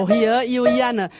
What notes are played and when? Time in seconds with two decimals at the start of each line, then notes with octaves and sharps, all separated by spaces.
0.10 D#5
0.66 D#5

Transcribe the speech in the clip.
O Rian e o Ianã.